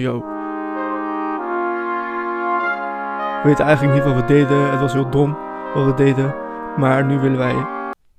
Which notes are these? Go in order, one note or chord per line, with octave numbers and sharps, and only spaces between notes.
G#3 D#4 G4
C5
A#3 C#4 F4
G#3 C#4 F4 F5
D#5
A#3 F4 C#5
C5
G3 C4 D#4 G4
C5
G3 A#3 D#4 C#5
F5
A#3 C#4 G4 C6